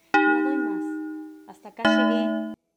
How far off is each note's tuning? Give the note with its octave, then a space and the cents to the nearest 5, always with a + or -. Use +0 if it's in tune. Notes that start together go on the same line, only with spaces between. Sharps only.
D#4 +0 G4 +0
A3 +0 D#4 +0 E5 +0